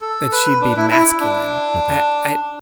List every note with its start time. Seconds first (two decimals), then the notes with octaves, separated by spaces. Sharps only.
0.01 A4
0.32 B4
0.61 D4
0.77 E4
0.90 E4
1.20 D4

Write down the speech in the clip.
that she'd be masculine. Okay. I, I